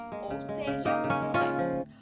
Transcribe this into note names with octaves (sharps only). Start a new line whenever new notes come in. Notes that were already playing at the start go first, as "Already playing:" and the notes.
Already playing: A#3
G#3
C#3
G#3
C#3
C#3 A#3 D#4
C#3
C#4
G#3
C#4 F4
C#3
F3